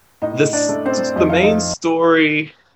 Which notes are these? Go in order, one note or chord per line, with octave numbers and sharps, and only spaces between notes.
A2 D#4 D#5
D4 D5
A3
C4 C5
F2 D#5
F5
D#4 D#5